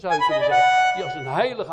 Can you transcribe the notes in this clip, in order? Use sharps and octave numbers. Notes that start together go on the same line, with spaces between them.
G#5
B5
D#5
D5
F#5